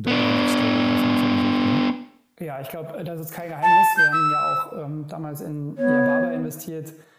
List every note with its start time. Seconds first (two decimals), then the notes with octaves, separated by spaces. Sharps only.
0.07 B3 D4
3.63 A5
3.97 G6
4.12 E6
5.78 B3 C#5